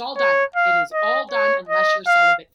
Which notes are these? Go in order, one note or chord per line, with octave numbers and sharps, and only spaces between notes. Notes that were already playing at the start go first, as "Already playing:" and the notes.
C#5
F5
D#5
C#5
D#5
F5